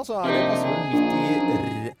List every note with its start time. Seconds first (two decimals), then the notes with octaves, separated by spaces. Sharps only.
0.23 C3 F3 A#3 D4 D#4 G4
0.64 G#4
0.92 A#1 F3 D4 D#4 A#4
1.39 F#2